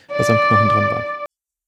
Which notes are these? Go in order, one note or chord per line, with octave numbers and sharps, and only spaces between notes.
D5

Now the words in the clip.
was am Knochen dran war.